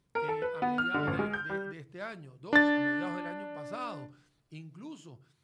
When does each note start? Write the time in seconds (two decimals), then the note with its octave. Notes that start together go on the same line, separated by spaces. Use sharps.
0.15 A#4
0.28 A4
0.42 B4
0.62 B3
0.78 F6
0.94 D3
1.07 A1
1.19 G#3
1.33 G6
1.50 G3
2.53 D4 A6